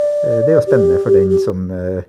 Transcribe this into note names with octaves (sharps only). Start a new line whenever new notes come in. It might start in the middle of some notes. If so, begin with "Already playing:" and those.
Already playing: D5
G4
G4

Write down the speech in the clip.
eh, det er jo spennende for den som